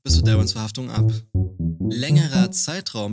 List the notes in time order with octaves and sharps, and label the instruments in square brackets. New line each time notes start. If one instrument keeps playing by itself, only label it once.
[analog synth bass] E2
A2
F#2
A2
F#2
E2
F#2
A2
D3
F#3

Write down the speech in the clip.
bis zu Darrens Verhaftung ab. Längerer Zeitraum